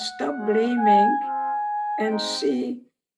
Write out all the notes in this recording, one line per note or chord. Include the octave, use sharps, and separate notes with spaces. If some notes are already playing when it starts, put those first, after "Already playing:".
Already playing: F#5
G#3 C#4 F#4
G#5
C4 F4 G#5
G#3 C4 D#4 G5